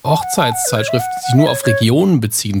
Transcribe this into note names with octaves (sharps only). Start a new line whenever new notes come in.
A5
F#5
A5
F#5
B4
C#5
E5
F#5
F#5
E5
C#5
C#5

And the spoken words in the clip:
Hochzeitszeitschriften, die sich nur auf Regionen beziehen.